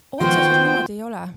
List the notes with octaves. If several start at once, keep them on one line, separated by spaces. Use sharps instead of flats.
D#3 B3 F4 F#4 C5 G5 C6